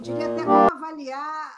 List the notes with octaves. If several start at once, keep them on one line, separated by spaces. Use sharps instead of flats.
A#2
G3 A#3 D4 G4